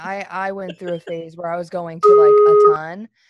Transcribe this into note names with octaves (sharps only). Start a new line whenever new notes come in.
G#4